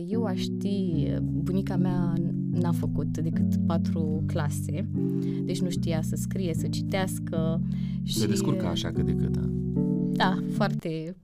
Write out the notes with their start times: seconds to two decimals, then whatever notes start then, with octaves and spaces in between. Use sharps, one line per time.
0.12 A2 F#3 B3 F#4
0.93 D2 C#3 G3 C#4
1.73 C#3 F#3 C#4 E4
2.53 A2 E3 B3
3.33 G2 F#3 A3
4.14 G2 D3 G3 D4
4.94 C#3 F#3 C#4 E4 G4
5.74 C#2 B2 F#3 A3
6.55 B1 A2 E3 A3 D4
7.35 C#2 C#3 F#3 A3
8.15 B2 A3 E4
8.95 D2 C#3 F#3 B3 F#4
9.76 D3 F#3 B3 D4 A4
10.56 D3 A3